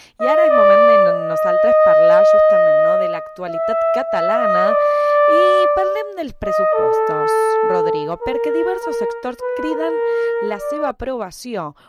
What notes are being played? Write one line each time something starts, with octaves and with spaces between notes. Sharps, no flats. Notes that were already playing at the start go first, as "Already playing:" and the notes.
D#5
D5
D#5
E5
E5
D#5
D5
D#5
A4
A#4
A#4
B4
A#4
D5